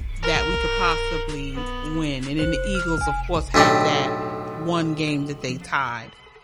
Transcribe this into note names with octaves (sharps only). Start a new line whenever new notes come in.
A#4
B3
C5
F6
G#5
B1 A2 D4 G4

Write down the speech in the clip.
that we could possibly win. And then the Eagles, of course, have that one game that they tied.